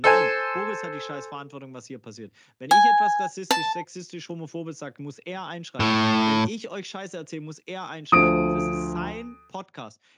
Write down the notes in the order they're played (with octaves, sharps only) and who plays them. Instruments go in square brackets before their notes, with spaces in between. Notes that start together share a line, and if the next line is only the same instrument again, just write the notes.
[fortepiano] A4 C5 G#5
[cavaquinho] G#5
A5
[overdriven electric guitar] A2
[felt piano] D2 F3 [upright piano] D#6 D7